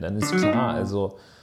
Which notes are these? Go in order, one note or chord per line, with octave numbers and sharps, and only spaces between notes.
D3
F#3
D#4
A#2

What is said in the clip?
Dann ist klar, also